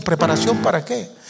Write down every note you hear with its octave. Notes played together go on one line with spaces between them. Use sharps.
A1 G2 E3 A3 G4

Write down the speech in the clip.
¿Preparación para qué?